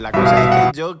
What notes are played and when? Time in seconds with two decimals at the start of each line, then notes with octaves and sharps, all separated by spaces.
0.14 C2 B2 E5
0.26 F5
0.37 E5
0.52 F#5